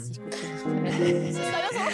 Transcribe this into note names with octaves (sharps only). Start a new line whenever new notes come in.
G#3 C4
D#3 G3 B3
F4 C5
B4 C#5 F5